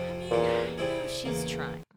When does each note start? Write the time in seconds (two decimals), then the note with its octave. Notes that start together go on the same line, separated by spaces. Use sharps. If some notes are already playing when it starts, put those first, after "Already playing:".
Already playing: F2 C3 F3 C4
0.31 E2 A#2 E3 G3 A#3 C#4
0.78 C3 G3 C4 E4 G#4
1.25 E2 C#3 E3 A#3